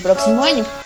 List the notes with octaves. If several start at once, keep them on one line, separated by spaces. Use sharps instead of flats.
C#4 E5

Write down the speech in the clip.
próximo año.